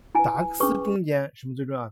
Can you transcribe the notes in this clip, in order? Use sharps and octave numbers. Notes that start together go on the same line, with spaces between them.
E4 B4 G#5
C#4 G#4 B4 C#6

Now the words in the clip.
达克斯中间什么最重要？